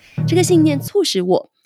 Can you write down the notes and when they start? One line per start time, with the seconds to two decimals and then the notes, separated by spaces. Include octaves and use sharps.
0.18 A#2 D#3 F#3
0.47 A#2 D#3 F#3